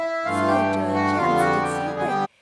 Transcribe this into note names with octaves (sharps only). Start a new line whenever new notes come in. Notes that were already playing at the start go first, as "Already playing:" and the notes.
Already playing: E4 E5
G2 E3 A3 F4 F5
G4 G5
F#4 F#5
F2 D3 G3 B3 F4 F5
F#4 F#5
G4 G5
G#4 G#5
G#5
D3 G3 B3 G4 G5